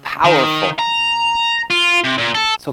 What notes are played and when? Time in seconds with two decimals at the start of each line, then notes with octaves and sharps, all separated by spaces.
0.25 D#3
0.79 A#5
1.70 F4
2.04 C3
2.18 A#2
2.35 A4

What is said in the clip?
powerful, so